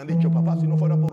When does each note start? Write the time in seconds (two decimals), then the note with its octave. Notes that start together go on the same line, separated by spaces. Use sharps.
0.09 E3
0.55 D#3